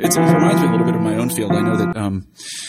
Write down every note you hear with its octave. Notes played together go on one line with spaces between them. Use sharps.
F3
E3
F3
E3
E3
F3